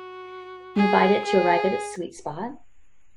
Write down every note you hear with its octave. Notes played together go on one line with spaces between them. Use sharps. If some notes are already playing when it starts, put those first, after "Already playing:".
Already playing: F#4
G#4
G#4